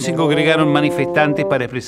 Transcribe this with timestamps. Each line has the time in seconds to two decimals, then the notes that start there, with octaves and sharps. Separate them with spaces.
0.03 C3
0.18 D3
0.32 E3
0.46 E3
0.60 F3
1.18 G3
1.38 G3